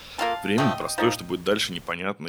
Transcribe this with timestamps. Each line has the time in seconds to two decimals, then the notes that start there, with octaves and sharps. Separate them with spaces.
0.18 A#3 F4 A4 F5 A5
0.58 D3 F3 A3 D#5 G5
0.98 F3 A#3 D#4